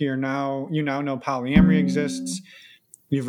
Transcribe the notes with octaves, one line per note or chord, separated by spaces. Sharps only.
F#3 C4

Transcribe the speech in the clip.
You're now you now know polyamory exists. You've